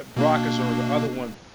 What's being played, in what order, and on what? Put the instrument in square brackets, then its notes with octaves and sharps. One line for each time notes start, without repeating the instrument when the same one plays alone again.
[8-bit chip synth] B2 A#3 D4